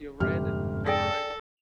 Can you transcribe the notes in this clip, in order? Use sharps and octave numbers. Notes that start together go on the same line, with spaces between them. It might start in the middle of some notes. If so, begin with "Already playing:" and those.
G1 F2 G#2 C3 G4 F6
G#4 A4 D5 G5 A#6